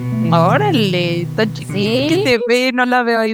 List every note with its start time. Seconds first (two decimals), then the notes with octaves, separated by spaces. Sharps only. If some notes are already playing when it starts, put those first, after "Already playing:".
Already playing: B2
0.12 A3
0.24 E3
0.48 D#3
0.72 B2
1.69 B2 D3
1.85 C#3
2.00 C3
2.10 D3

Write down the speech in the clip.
Órale, tan sí, que te ve, no la veo ahí.